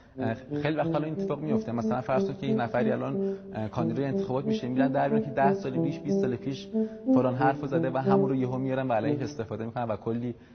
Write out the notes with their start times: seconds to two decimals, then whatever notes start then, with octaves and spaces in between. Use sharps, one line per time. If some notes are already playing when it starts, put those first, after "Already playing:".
0.17 C3
0.50 D3
0.83 E3
1.16 G3
1.48 A3
1.82 A3
2.15 G3
2.47 A3
2.80 A3
3.13 G3
3.78 E3
4.11 G3
4.45 A3
4.76 C4
5.10 A3
5.42 G3
5.75 E3
6.08 G3
6.73 A3
7.07 C4
7.39 D3
7.73 E3
8.05 G3
9.03 D3